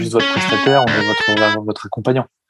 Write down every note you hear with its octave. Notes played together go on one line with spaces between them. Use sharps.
C#4
F#3
C#4
F#5
D2
A#4
A4
E4